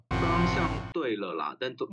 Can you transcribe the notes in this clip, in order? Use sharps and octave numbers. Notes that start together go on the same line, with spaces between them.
G#1 F#2 A2 C3 F3 F#4